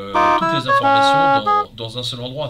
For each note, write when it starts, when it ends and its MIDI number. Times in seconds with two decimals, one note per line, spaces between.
0.15 0.37 63
0.15 0.37 65
0.15 0.37 86
0.41 0.58 64
0.41 0.58 88
0.68 0.78 73
0.83 1.37 61
1.46 1.60 68